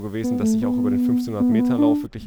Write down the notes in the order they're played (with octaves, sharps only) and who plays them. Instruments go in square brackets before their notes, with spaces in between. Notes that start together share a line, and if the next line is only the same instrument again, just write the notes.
[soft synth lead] B3
A3
B3
B3
A3
B3
D4